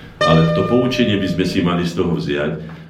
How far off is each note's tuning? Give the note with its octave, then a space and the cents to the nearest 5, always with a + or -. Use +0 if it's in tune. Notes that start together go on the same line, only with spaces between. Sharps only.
D5 +45